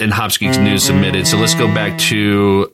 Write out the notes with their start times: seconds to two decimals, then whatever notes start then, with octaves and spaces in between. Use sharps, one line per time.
0.44 C3
0.83 C#3
1.22 E3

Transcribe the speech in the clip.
and Hopskeeks News submitted. So let's go back to,